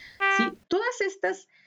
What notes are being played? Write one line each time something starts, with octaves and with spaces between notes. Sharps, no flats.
G4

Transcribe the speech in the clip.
¿sí? Todas estas